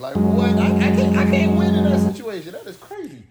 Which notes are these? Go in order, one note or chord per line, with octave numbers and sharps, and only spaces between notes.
F#2 G#3